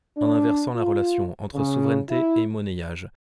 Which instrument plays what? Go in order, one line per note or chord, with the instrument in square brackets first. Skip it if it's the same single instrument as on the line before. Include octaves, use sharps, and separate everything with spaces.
[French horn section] D4
F4
C#3
E4